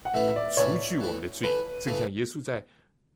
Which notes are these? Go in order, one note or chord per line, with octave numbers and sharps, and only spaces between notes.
F#5
A2 E3 A3 C#4 E4 E5
E5
D5
A2 E3 A3 C#4 E4 C#5
E3 A3 E4
E3 A3 E4 B4
C#3 E3 A3 E4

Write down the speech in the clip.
除去我们的罪，正像耶稣在